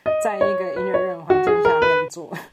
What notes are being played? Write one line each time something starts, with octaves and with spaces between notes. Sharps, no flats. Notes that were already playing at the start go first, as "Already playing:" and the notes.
D#5
C#5
B4
C#5
F#4
G#4
A#4
B4